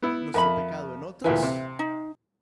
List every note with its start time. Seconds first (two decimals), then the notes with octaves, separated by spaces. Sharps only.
0.02 B3 E4
0.34 F2 A#4 E5 B5
1.24 D2 A#2 E3 B4 E5
1.43 C3
1.79 D#4